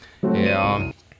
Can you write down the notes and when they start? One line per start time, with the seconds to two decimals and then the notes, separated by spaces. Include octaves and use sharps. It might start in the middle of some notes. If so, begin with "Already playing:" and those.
0.23 F#3 A3 C4 F#4
0.46 D#7
0.63 C2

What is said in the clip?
ja